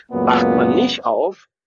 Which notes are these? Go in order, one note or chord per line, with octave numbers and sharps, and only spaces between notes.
C#2 F#2 A#2 A#3 B3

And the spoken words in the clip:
Macht man nicht auf,